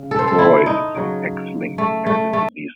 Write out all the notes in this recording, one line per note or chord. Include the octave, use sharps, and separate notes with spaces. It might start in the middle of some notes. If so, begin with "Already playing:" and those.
Already playing: C#3
A4
C5
A4
E4
D#4
C#3 F#3
A3
A3
A3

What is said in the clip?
boys. It's an X-linked inherited disease.